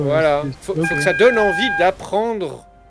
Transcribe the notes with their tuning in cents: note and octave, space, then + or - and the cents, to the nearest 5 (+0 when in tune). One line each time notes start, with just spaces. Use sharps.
G5 +45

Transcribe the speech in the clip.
euh, voilà. c'est- Faut, que ça donne envie d'apprendre